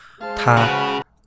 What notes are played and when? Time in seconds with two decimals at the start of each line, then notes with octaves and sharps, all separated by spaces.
0.21 G#3 C5 F5 A5
0.57 C#3 F#4 B4